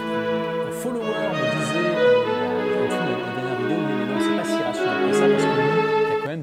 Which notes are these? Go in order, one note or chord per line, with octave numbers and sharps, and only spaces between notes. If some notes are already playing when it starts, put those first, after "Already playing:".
Already playing: E3 A3 E4 B4
D#3 F#3 A3 D#4 C#5
D#5
D#5
B4
F#3 B3 D#4 A4
G#4
F#4
F#4
G#3 D#4
E4
E4
D#3 G#3 C#4 F#4
G#4
A4